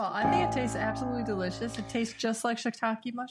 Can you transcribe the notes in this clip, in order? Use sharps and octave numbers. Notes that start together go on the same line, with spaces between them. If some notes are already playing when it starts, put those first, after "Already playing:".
A1 G#5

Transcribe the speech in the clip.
I think it tastes absolutely delicious. It tastes just like shiitake mushrooms.